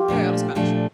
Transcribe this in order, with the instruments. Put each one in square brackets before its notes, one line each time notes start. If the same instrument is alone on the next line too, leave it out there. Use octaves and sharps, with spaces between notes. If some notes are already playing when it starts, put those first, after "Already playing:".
Already playing: [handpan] F4 G4
[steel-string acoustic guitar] A#2 F3 A3 D4
A#2 F3 A3 D4